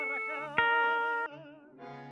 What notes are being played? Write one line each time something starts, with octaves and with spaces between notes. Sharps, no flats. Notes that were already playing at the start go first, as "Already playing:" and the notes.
Already playing: A4
A#4